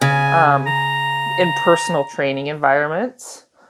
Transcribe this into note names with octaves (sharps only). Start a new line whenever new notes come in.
C#3 G#5
A#5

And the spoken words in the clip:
um in personal training environments.